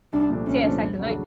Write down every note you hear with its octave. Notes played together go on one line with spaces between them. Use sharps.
C2 D4
A#2 F3 A3 D4
C2 C#4
A#2 F3 A3 D4
E2
C#3 F#3 A3 D4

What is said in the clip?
Sí, exacto, no,